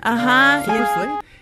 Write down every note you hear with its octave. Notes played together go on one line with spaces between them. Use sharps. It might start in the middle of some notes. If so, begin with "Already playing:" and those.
D3 F5
G#4 G#5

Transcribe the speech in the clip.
Ajá. y Super en- Slade.